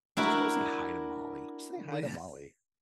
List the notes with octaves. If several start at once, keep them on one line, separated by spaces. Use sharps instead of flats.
D4 E4 F#4 A#4